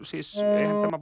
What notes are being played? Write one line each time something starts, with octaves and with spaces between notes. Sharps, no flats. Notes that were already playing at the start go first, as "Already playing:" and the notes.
G#3